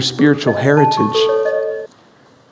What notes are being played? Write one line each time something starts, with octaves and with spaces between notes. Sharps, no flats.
G#4
D#5
A5
C#6
A4
C#5
D#5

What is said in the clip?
spiritual heritage?